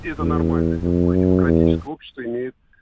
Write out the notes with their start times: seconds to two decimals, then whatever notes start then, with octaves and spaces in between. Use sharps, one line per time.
0.19 E2
0.82 F2
1.13 F#2
1.44 E2